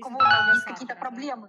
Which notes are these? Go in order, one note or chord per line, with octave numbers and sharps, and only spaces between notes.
E6
G#5
F#6